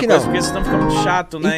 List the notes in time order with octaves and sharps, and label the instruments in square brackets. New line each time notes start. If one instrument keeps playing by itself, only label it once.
[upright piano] D#2 C#3 F#3 C4 F4 [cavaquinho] C5
[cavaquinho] C#5
[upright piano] C3 D#3 G#3 C4 [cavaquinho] C#5
[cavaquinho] A#4
G#4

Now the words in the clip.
que coisa, não. porque senão fica muito chato, né?